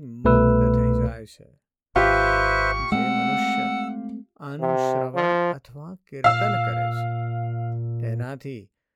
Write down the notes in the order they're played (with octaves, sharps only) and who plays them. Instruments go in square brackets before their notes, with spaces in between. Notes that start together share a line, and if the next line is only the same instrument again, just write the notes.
[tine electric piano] C2 B2 A3 B4 E6
[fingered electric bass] G#1 [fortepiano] F4 G4 [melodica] B4 C5 E5 [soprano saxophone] C#6
[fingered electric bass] G#3 A3 C4 [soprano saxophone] F#5 [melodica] E6
[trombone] C3
F3
[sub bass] A#2 [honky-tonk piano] F5 E6